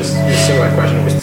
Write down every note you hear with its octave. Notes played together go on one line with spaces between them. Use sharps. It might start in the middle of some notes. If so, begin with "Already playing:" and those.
Already playing: G2 D3 F#3
E5